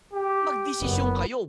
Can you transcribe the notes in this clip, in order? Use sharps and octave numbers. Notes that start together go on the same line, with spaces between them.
G4
F#1 B3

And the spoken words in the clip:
magdesisyon kayo.